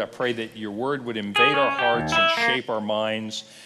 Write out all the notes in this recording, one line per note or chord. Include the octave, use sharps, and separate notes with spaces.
G#4
C#4
G4
D#2
E4
A#3